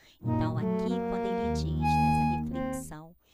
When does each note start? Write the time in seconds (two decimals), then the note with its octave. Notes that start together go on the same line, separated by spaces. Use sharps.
0.22 F#2 A#2 D#4
0.59 F#3 A3
0.90 A#3
1.39 D#2
1.81 G#5
2.47 C4